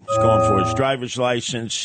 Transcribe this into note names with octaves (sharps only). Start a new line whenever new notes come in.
E2 A2 C#5 D#6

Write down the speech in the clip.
He's going for his driver's license.